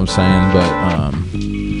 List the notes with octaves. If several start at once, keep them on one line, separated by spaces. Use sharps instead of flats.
D4 A4 B4 C5 G5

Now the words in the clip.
I'm saying? But um,